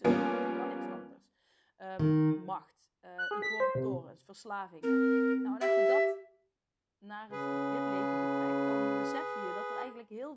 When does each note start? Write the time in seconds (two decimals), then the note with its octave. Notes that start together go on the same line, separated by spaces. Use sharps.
0.04 F3 G3 A#3 B3 C#4
1.99 D#3
3.18 F#6
3.31 G#4
3.42 B6
3.60 C5
3.75 C3
4.83 C4 A#4
5.61 G4 E5
7.32 C#3 G#4 B4